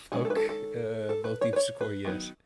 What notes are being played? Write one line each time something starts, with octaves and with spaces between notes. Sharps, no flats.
D#3 G#3 C#4 G#4
A4
B4
A4
A4
A4
B4
C#5
B4
C#5
B4
D#3 F#3 B3 D#4